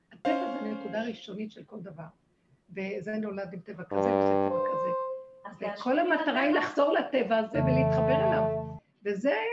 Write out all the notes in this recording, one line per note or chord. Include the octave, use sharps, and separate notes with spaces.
C#4 C5 F5
G2
C5
F2 C#3 E3 A3